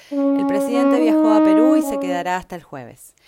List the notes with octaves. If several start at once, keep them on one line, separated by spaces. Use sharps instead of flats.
C#4
C#4
D#4
C#4